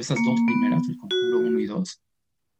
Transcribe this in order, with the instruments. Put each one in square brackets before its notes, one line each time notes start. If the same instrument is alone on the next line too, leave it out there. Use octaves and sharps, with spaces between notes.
[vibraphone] A#3
B3
F#4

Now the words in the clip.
esas dos primeras, El Conjuro 1 y 2.